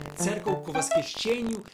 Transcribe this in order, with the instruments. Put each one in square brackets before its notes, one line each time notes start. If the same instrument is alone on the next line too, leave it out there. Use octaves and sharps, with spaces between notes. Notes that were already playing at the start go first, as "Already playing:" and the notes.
Already playing: [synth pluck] D3
F3
D3 A5
C#4 G5
E5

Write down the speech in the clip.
церковь к восхищению